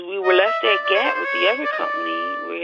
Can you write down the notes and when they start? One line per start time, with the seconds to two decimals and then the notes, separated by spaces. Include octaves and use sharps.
0.24 D#5
0.45 E5
0.64 D5
0.84 D5
0.95 C#5
1.04 C5
1.14 C5
1.24 C#5
1.65 D5
1.72 D#5
1.79 D5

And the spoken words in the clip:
we were left at gap with the other company. We